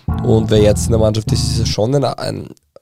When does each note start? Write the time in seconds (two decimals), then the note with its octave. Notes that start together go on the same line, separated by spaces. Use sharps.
0.08 D#1 A1 E2 A3
0.55 B1 E2 B2
1.27 D#2 C3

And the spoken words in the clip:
und wer jetzt in der Mannschaft ist, ist ja schon ein, ein